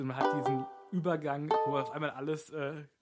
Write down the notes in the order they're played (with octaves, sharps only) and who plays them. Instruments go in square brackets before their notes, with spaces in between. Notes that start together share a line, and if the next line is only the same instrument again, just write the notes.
[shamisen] D4 G4 B4
G4
A4 D#5